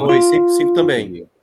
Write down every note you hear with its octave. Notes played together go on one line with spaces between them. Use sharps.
F4